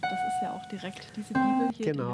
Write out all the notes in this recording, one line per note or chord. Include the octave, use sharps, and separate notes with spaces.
F#5
C4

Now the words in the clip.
Das ist ja auch direkt diese Bibel hier, genau.